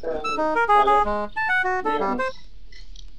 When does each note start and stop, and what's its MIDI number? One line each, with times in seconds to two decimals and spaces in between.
0.24 0.35 88
0.37 0.54 63
0.55 0.64 70
0.69 0.82 68
0.86 1.02 68
1.05 1.25 56
1.37 1.48 81
1.49 1.62 78
1.64 1.80 66
1.85 1.97 69
2.00 2.13 55
2.19 2.28 72